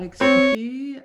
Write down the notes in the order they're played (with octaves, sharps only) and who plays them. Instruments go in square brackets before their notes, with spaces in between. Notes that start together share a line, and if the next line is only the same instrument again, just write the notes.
[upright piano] C4 [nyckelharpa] C#5